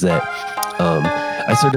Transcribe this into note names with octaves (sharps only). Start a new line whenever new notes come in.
G#3 F5
G5
F5
G5
G#3
G#5
D4
G#4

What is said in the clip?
that um, i sort